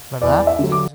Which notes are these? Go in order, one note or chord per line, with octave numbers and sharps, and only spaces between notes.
E2 D5
E5
D3 F#3
D6